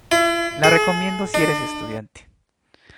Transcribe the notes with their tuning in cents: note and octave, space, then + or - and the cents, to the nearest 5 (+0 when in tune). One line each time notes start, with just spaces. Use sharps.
E4 +45
G#4 +45
D4 +35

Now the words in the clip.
La recomiendo si eres estudiante,